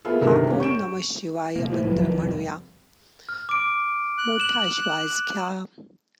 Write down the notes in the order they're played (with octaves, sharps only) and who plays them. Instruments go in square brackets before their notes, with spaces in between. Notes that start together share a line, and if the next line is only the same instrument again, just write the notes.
[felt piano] A#3 B3 E4 F4 G#4 A4
F#1 G2 C3 D#3 A#4
C#4 G4
C#6 G6 D7 E7
[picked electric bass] C3 A#3
[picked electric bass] A2 [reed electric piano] E4 B4 C5
[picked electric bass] G1 C2 F#3 [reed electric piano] F3 B4
[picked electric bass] C#2 D#3
F2 C3 G3
[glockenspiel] F6
D6 D7
[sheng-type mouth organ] F#6
[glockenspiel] E7 F#7